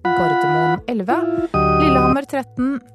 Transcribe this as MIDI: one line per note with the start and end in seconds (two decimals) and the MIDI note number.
0.05 0.74 65
0.05 0.74 78
0.05 0.74 83
1.10 1.46 64
1.10 1.46 65
1.54 2.12 38
1.54 2.12 54
1.54 2.12 67
1.54 2.12 75
1.54 2.12 87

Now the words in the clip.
Gardermoen 11. Lillehammer 13,